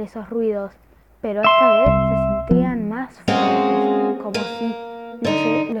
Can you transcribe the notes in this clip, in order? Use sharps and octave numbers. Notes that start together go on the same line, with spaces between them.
E5 C6
C2
F3 B3
G#3 A#3 C4 C#4 F#4 G#4
A#3
D3 D#4